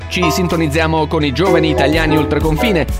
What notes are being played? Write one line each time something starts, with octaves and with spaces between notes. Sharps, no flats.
G4 E5 F5 A#5 C6 D#6
E4 F#4 C5 F#5 C#6
D#5 G#5
C#4 D#4 A4 A5
B4 C#5 D#5 F#5 B5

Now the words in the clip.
ci sintonizziamo con i giovani italiani oltre confine